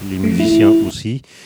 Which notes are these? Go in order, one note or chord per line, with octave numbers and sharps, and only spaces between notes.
A3
F3
E4